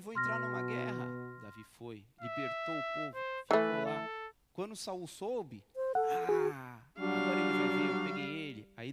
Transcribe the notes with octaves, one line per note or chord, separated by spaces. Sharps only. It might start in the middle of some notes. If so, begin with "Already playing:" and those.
B2 C6 F6 A#6
E5
C5
E3 A3 B4
A4
C5
A4 F#5
F#4 G#4
F#3 G3 D4 F#4 F5